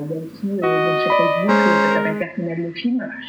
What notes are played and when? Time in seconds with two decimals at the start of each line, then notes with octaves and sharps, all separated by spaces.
0.63 F#4 D#5
1.10 D5 B5
1.49 G#3 C#4 C5 A#5
1.89 A#4